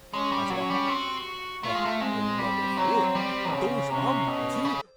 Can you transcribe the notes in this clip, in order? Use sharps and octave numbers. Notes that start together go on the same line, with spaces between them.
G#3 C#4
G3
F#3 C#4
G3
C4 F#4
A3 F4
G#3
A3
G#3 C4
G3
F#3
G3
C#3
C3 C#4
B2
C#3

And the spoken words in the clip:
他说。呵，我们胡人都是把母亲